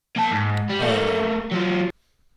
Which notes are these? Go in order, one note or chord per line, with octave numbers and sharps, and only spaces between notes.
A#3 A5
G#2
G3
A3 A#3
F#3 F4